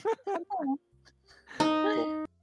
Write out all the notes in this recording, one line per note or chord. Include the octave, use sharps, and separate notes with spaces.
D#4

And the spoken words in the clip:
Tá bom.